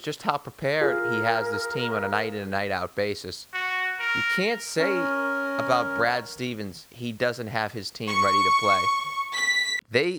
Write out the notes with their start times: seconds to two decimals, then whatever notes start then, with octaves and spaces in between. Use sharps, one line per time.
0.81 F4 G#4 A#4
3.54 F#4
4.00 A#4
4.78 C#4 A#4
8.07 C#6
9.35 B6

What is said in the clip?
just how prepared he has this team on a night in and night out basis. You can't say about Brad Stevens he doesn't have his team ready to play. They